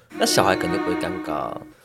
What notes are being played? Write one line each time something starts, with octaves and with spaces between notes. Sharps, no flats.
D#4 F4 F#4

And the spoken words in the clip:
那小孩肯定不会尴尬，